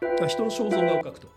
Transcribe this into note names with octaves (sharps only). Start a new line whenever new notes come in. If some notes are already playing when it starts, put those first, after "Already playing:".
F4 B4 E5 G5
F4 B4 E5 G5